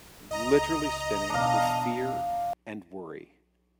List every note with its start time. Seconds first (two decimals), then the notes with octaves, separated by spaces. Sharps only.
0.31 C#2 C#3 D#5 A#5
1.30 E2 B2 D4 F5